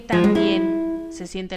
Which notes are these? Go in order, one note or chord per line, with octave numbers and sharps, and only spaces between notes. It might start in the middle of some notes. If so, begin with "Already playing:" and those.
F3
G#3
E4